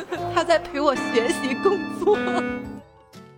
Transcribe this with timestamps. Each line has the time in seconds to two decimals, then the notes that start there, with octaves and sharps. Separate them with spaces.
0.15 A1 F4
0.95 G#2 B2 C#4 D#4 A5 D6
2.13 B3